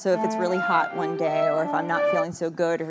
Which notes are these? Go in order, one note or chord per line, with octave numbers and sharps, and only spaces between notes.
A3
F5
G4
E5
D4
D5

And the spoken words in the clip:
So if it's really hot one day, or if I'm not feeling so good, or